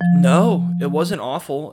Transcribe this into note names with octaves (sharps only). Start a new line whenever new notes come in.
F3